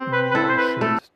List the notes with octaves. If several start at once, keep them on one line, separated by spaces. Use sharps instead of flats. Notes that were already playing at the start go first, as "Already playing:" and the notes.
Already playing: C4
B4
B4
E4 A4
C5
B4
A3 A4